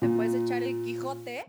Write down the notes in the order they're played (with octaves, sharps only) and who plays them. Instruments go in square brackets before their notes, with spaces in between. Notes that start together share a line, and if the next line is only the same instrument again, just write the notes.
[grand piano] A#2